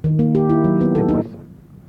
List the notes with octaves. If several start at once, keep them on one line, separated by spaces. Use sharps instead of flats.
D#3
A#3
G4
E4
F#3
B3
A4
D#4